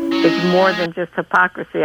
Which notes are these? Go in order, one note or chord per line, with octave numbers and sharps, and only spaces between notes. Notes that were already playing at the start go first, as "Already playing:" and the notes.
Already playing: C#4 E4
F#3
G#3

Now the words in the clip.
it's more than just hypocrisy.